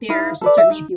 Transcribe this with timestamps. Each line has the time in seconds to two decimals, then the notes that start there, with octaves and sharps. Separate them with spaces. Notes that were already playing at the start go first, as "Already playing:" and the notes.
0.09 D#4 E4 B4 F5
0.41 A4 B4 D5
0.58 E5
0.70 D#4